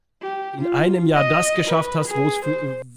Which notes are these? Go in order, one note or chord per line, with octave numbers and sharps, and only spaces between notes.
G4
F4
D#5
B4
G#4
C5